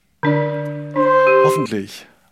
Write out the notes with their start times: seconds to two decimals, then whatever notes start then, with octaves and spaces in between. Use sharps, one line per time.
0.23 D3 D4 D5
0.96 D4 C5
1.27 G4